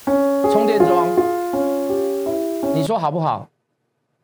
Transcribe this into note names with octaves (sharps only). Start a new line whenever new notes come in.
C#4
G#4
F4
F4
C#4
G4
E4
C#4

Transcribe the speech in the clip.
充电桩，你说好不好？